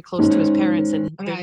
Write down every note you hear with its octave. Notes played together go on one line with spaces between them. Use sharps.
G#2 D#3 G#3 C#4